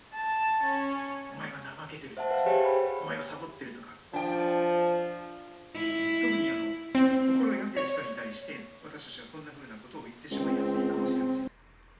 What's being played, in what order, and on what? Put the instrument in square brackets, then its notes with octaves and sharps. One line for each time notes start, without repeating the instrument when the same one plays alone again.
[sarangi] A5
C#4
[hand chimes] C5 E5 F#5 A5
B4 F5
G4 G#4 C5 C#5 G5 G#5
B5
[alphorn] F3 [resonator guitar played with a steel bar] D4 G5
[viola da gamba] E4
[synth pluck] C4
C#5
[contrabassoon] C#2 [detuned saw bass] C4